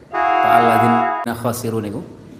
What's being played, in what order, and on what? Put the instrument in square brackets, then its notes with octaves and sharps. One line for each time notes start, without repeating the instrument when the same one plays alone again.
[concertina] E4 F#4 G#4 [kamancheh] F5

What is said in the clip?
Ta alladzina khasirun iku